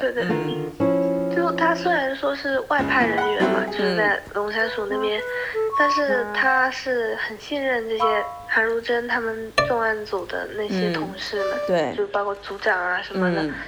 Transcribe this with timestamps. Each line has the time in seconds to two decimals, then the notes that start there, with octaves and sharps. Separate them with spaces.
0.29 D3 D#3 F4 A#4
0.80 F3 C#4 E4
2.79 C#2 C#3
3.00 A#2 E3
3.18 F#5 B5
3.40 F#3 G3 C4 E4 F#4 A4
3.67 G#4
4.61 B4
4.89 C4
5.17 B4
5.54 A4
5.72 C#6
6.08 G#3
6.44 F#5
8.00 F5 B5 C#6 E6
9.58 D5
11.37 D5